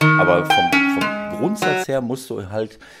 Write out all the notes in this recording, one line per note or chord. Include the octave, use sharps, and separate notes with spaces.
D#3
G5
C#4
G#3
F#3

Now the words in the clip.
Aber vom, vom Grundsatz her musst du halt